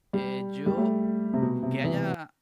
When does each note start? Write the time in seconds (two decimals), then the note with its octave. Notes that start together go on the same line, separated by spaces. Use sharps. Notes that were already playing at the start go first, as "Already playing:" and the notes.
0.13 G3
0.66 G3
0.77 A3
1.33 C3
1.42 B2
1.63 C3
1.84 E3